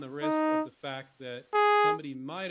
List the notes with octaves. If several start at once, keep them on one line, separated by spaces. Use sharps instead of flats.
D#4
G#4